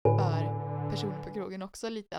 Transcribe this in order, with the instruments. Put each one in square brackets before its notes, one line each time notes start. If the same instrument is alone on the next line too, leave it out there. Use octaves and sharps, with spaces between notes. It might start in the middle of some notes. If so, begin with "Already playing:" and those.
[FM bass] A2 [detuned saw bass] D3 [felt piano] B4 [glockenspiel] G#5